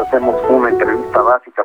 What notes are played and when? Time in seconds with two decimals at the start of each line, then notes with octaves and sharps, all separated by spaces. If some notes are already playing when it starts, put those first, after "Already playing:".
Already playing: F#5
0.22 E5
0.33 B4
0.44 A4
0.70 F#4
0.85 A4
1.16 F#4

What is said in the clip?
hacemos una entrevista básica